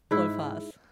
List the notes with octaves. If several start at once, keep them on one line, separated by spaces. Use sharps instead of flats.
G#2 E4